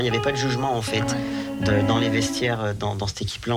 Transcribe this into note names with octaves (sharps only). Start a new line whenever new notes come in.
G#4
A#2 A3 C#4
C4 C#4 E4